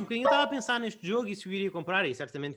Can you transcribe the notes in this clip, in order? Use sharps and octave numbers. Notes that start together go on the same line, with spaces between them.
C#5 D#5 E5 A5 A#5